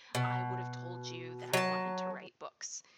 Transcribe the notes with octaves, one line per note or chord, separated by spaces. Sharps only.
B2
F#3 A5